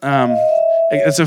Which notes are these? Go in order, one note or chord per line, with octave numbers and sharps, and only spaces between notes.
F5
D#5
E5
C#5